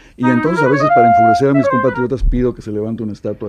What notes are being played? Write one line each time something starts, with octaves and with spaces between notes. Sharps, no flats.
D#4
D#4
E4
A#4
B4
C#5
D#5
F5
E5
C#5
C5
B4
A#4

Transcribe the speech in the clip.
y entonces a veces para enfurecer a mis compatriotas pido que se levante una estatua